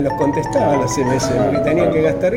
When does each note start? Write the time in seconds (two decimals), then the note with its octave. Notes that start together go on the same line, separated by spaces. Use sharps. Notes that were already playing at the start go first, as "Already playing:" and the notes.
Already playing: G2
0.10 A5
0.21 A#5
0.33 A#2 A#5
0.46 A2 A5
0.58 G#2 A5
0.72 A#2 B5
0.83 A2
0.91 B5
1.03 A5
1.06 G2 A#5
1.20 F#2
1.23 E5
1.31 F#2
1.39 F2 D#5
1.55 E2 E5
1.64 F#2
1.68 F2 D#5
1.79 F2 D5
1.92 F#2 D5
2.04 C#5